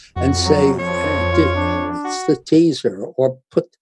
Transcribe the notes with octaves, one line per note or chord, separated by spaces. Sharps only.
F2 F#4
F#3
F3 C#5
F4
D4
F#4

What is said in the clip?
and say, hey, it's the teaser, or put